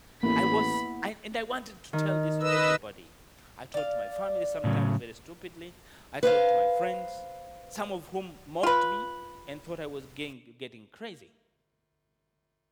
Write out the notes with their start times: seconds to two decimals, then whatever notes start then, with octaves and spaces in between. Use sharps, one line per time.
0.23 A1 A#3 B3 E4 B5
1.93 D#3
2.41 B4 D#5 E6
3.74 D5 F5
4.64 A2 C#3 F#3
6.23 B4 C5 E5 F5
8.63 F4 B4